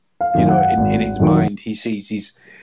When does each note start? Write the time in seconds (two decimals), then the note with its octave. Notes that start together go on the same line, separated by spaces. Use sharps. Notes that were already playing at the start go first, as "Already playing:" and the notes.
0.21 F5
0.35 F#2 D#3
0.49 F#5
0.78 G#1
1.20 F#2 D#3